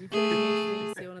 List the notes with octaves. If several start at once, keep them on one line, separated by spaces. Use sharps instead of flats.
A3 G#4